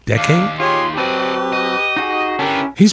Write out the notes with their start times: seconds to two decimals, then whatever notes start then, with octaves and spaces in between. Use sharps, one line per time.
0.17 D#2 D4 F5
0.60 F4 G4 G#4 C#5 C6
0.97 F#3 C4 G4 B4 D5 D#5 A5
1.52 D#5
1.96 D#4 F#4 G#4
2.39 D3 B3 C#4 E4 G4 A#4